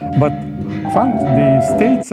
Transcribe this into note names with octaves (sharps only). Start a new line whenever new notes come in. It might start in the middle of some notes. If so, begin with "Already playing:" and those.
E1 D2 D3 F5
G#1 G2 D#3
G5
F#5
F5
D#2 C#3 F#3 A3 E5
E5
E5
F5
C2 C3 F3 G#3 B3 E5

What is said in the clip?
But funct, the states